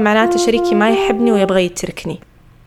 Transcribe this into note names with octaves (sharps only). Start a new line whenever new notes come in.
F4
F4
G4
G4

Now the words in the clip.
معناته شريكي ما يحبني ويبغى يتركني.